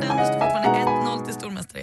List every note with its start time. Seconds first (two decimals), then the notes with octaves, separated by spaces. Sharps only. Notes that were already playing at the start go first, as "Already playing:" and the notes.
Already playing: C#3 E3 G#3 D#4
0.10 G#5
0.18 D#5 F#5
0.41 E5 G#5
0.64 B2 G#3 B3 D#4 F#5 A#5
0.87 G#5 B5